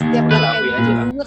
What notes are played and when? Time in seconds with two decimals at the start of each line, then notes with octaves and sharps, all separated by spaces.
0.01 D#2
0.31 B4
0.78 A#2